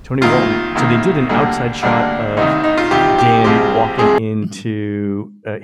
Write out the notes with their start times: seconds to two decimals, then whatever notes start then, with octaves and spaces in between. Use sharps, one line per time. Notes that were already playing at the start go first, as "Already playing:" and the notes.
0.21 C2 C3 D#3 A#3 F4
0.75 C2 C3 D#3 A#3
1.29 D2 D3 G3 A#3
1.83 D2 D3 G3 A#3 D4
2.37 C2 C3 D#3 D#4
2.64 D#4
2.78 F4
2.91 C2 C3 D#3 G4
3.18 G4
3.44 C2 C3 F3 G#3 C4 G4
3.98 C3 F3 G#3 C4 G#4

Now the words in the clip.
Tony Walton. So they did an outside shot of Dan walking into mm-hmm.